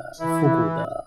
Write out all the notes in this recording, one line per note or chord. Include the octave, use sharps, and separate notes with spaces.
E3 E4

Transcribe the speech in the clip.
复古的。